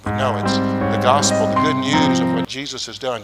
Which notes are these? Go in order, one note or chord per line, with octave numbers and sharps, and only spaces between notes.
G#2
G3 C4
G#2 C#5
G3 C4
D#5
C3 C6
F3 C4 A#5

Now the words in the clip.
But no, it's the gospel, the good news of what Jesus has done.